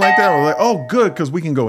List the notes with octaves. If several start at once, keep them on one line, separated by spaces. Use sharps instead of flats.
D#5 F#5 A5